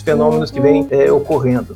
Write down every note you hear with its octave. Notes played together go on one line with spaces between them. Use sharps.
A#3
C#4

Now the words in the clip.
fenômenos que vêm é, ocorrendo.